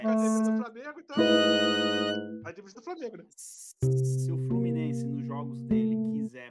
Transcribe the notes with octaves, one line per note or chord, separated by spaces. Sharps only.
A3
G#2 A3 E4 B4 D#5 F#6
C3
A#3
A3